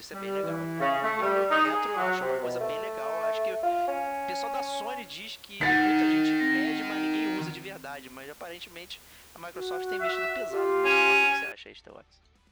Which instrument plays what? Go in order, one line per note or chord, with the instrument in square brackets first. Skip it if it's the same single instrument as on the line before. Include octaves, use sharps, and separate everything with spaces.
[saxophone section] G3
E3
C#3
A3
G3
D#4
G#4
F#3
C3
[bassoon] B2
A3
F4
C#4
[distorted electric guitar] D#3 [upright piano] F#5 A6 B6
[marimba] C4 A#6
[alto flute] F#4
[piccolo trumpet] E5
[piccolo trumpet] F4 [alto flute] G4
[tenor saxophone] C#4